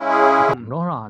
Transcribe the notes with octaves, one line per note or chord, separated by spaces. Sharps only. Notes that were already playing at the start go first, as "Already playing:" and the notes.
Already playing: C#3 G#3 C#4 E4
G#4